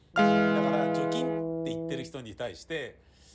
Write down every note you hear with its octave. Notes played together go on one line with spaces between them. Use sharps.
E3 G#3 F5 F6